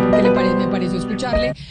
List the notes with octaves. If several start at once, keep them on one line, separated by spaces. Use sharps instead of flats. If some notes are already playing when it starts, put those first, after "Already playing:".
Already playing: B2 G3 B3
D#5
B4
C5
D#5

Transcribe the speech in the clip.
Porque le me pareció escucharle